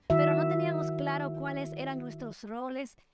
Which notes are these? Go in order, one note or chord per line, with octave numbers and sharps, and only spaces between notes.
D#3 E4 F#4 E5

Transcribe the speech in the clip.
pero no teníamos claro cuáles eran nuestros roles,